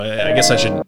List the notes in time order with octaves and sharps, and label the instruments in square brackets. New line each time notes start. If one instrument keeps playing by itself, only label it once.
[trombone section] C#2 C3 D#3 A#3 [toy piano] D#5
[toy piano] D#5
F5
C#5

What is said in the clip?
I I guess I should.